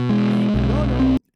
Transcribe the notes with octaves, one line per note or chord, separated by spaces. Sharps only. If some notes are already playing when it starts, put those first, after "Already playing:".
Already playing: B2
G#3
B1
C4